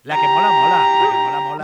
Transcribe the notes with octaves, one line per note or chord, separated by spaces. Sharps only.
G4 A#5